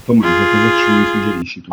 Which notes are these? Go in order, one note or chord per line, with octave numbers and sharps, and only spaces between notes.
F4 G#4